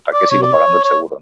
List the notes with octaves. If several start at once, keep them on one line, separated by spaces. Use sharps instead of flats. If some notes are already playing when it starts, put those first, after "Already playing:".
D5
C#5
D5
C#5
C#5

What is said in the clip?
¿para qué sigo pagando el seguro?